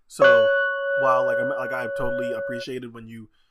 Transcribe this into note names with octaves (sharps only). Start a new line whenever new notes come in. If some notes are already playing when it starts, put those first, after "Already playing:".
C#5 F#6